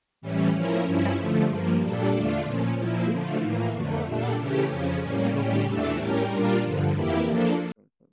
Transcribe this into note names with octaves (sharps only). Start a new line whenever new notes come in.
A2 E3 G3 C#4
F3 C#4 E4 A#4
G2 F3 C#4 E4
D3 F3 A3
G2 F3 A#3
A#2 G3 D4 A4
E2 D3 A3 D4 F4
A#2 F3 C#4
A#2 F3 A#3 E4
D3 F3 A3
A2 E3 A#3
F2 D3 A3
A#2 G3 D4 A4
C#3 E3 A3 C#4 G4
F2 C#3 F3 C#4
A2 G3 A#3 C#4
A2 G3 C#4 G4
E2 E3 A3 D4 A4
A2 G3 C#4 G4 A#4
A#2 G3 D4 F4 A#4
G2 D3 F3
F2 E3 A#3 E4 G4
F3 A#3 D4 A4